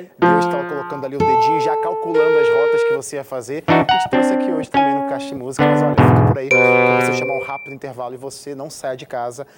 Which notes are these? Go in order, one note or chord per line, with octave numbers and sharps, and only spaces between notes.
F3
A4
A#4
E3 D4 D#4 F#4
F#5 A#5
C4 D4
C#4 G#5
D3 B3 D4
E2 G#2 B2 D3
B2 G4 B4 C5 D7